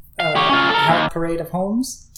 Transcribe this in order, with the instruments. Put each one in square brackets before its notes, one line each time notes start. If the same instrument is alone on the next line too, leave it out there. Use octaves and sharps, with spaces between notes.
[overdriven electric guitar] F5
G4 C#5
C#4 F4
A4 A#4
D#2